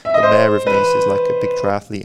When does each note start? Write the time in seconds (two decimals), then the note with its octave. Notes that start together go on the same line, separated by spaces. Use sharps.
0.05 E5
0.14 D#5
0.23 C5
0.67 B4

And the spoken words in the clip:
the mayor of Nice is like a big triathlete